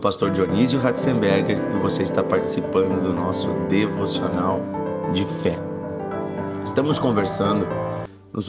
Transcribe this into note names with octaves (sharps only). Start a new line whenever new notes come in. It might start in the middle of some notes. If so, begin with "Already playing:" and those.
E3 E4
E2
E3 C4
G3
E2 A3
A3
E2 C4
D4
E3
D4
A3
E3 C4
G3 A3
C4
G1 A3
G1 D4
A3
G2 C4
G2 C4
A3
E3 G3
E3
G1 A3
C4
G2
A3
G2 D4
E3 A4
C5
E3 A4
E3
G1
G1
G4
G1 E4
G2
A2
A1
G3 G4
A1 A4
A2 C5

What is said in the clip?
pastor Dionísio Ratzenberger e você está participando do nosso devocional de fé. Estamos conversando nos